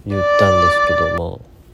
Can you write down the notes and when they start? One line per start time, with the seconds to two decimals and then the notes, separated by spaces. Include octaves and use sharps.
0.15 D5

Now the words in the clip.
ったんですけどまあ